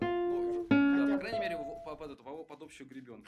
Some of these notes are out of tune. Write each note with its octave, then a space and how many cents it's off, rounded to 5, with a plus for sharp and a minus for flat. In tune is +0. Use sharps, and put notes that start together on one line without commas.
F4 +5
C#4 +25
E5 +40